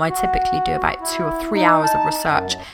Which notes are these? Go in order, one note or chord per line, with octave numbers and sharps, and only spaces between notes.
F#4
E4
D#4
A5
F#2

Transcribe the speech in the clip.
I typically do about two or three hours of research